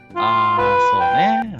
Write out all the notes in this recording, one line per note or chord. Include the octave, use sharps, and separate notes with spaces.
F4
B4
G5